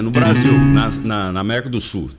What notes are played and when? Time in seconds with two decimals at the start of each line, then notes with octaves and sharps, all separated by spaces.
0.15 B2
0.25 A2
0.35 B2
0.45 C#3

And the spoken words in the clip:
No Brasil, na, na, na América do Sul.